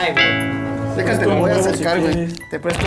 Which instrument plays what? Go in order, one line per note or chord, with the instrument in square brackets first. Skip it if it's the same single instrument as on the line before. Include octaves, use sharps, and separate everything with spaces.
[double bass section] A1 C#4 [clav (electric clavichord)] E4 F5 F#5